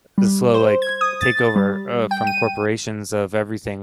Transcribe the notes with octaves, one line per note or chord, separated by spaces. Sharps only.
G3
C5
G#6
D#6
A6
G3
G5
D#7